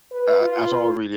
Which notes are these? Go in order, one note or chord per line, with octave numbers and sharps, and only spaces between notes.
B4
F4